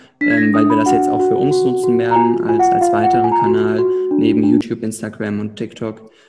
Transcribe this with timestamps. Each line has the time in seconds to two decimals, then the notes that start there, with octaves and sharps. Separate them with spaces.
0.21 D4 B6
0.31 G#6
0.37 A#6
0.54 D4 D#6
0.70 B5
0.86 F#4 F#5
1.19 F#4
1.51 F#4
1.83 F#4
2.11 A#5
2.16 F4 G#5
2.49 F4 G#5
2.59 F#5
2.81 F4 F5
3.03 F#5
3.13 F4
3.24 G#5
3.32 A#5
3.39 G#5
3.46 F#4
3.79 F#4
4.11 D4
4.43 D4